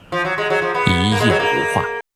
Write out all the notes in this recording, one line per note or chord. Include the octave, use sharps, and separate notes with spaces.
F3
F#3
G#3
F#3
F3
B3
A#3
G#3
F#3
A#3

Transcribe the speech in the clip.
一夜无话，